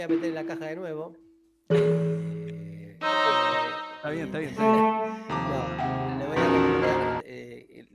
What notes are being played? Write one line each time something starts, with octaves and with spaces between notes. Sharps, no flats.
E4
E3 G#4
F#3 D#4 C5 E6
C2
A3
D#2 C3 F3 A#5 D6
G#2 C3 E5 F#5 G5
A#1 E2 D#3 F3 C#4 F#4 B4
A#3 C5 D#5 A#5